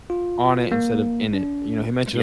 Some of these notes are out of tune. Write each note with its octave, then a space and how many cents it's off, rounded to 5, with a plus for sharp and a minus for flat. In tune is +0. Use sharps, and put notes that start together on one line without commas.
F4 +10
A#3 +10
D4 -45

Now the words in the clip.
on it instead of in it. You know, he mentioned